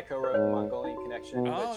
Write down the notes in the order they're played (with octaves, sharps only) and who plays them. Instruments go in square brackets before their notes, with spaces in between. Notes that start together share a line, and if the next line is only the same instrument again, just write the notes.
[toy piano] B4
[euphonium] G#2 [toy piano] C#5
[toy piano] D#4
F#4
[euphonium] B2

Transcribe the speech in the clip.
co-wrote, The Mongolian Connection. Oh